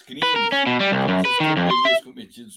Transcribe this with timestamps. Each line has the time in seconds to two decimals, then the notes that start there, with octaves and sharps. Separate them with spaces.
0.23 B4
0.36 A#4
0.52 C#4
0.67 B2
0.80 G3
0.92 C2
1.08 F#2
1.25 B4
1.40 D#3
1.57 F2
1.71 C6
1.85 E5